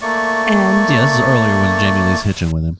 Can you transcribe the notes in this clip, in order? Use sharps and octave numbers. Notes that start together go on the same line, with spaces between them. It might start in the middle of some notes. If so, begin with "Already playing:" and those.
A3 A#3 D5 C#6